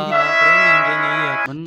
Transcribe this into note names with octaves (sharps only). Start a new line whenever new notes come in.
G#3 C#4 E4 E5
G#5